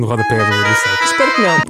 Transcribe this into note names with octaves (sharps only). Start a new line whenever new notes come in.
G#5
D#5
B4
A#4
B4
E4
C5
D#5
A#5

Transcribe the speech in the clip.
no rodapé do, do site. Espero que não.